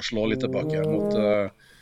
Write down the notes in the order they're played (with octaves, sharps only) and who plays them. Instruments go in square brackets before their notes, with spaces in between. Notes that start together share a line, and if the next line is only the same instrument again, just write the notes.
[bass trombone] C3
D#3
G#3